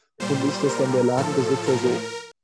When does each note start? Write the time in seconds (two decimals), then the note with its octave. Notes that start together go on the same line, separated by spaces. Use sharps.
0.20 A#2 G3 C5
0.69 A#4
1.17 A2 F3 A4
1.66 A#4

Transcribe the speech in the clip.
und nicht, dass dann der Ladenbesitzer so um